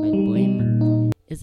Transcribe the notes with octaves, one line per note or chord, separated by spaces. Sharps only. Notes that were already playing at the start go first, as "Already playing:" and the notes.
Already playing: D#4
G3
G3
A#2
D#4